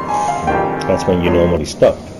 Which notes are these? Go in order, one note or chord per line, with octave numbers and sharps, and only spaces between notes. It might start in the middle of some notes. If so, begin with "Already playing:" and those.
Already playing: F2 D#3 G3 C6
G#5
F5
F2 D#3 G3 G5
G2 F3 G#3 C#4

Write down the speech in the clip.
That's when you normally stop.